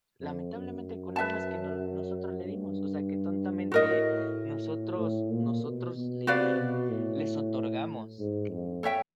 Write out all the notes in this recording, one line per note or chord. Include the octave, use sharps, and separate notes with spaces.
F2
F#2
B4 E5 A5
G2
A2 F#4 A#4 D#5
A2
A#2
B2
B2
C3 F#4 B4 D5 F5
B2
A2
G#2
F2
A4 C#5 E5 G5